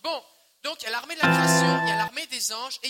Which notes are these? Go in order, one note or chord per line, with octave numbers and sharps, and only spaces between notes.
E3 C4 F4 A5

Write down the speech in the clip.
Bon, donc il y a l'armée de la création, il y a l'armée des anges, et